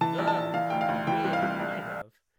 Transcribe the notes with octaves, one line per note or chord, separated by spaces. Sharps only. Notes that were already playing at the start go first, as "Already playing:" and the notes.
E3 A5
A#1
A5
A#1
E3 F5
D2 G5
F5
D2
E3 G5
C2
F5
C2
A#1